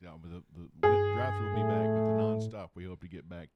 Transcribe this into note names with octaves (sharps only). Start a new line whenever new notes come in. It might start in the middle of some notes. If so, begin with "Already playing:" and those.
G2 G#4
A2 A3